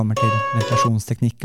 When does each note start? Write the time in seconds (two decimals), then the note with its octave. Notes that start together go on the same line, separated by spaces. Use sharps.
0.16 C#5
0.61 B4
0.72 C#5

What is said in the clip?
kommer til ventilasjonsteknikk